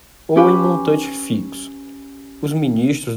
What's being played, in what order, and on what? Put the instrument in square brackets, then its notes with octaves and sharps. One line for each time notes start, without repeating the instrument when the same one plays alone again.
[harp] C#4 G4 B4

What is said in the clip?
ou em montante fixo. Os ministros